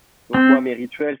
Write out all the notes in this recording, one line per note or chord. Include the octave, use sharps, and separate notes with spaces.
C4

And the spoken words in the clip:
Donc moi, mes rituels,